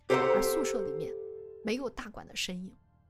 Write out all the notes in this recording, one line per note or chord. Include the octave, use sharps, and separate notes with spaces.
G4 A4 C5 F#5 A#5 C6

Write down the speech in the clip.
而宿舍里面没有大管的身影，